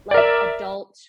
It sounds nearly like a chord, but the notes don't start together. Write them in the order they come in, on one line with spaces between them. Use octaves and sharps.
D5 A#4 E5